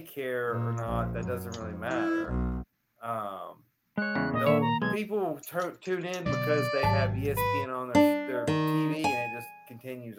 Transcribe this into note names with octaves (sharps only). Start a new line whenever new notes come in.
A#2
A#1
F#2
F2
E4
B1
G#3 C#5 F#6
E2 C#3
A#2 D#5
D#3 A#3 C#5 E5
A#5
B1 G#3 G#6
B2 D3 F#3 D5
G#1 G#2 B2 F#3 A5
B4
D4
D#3
G#5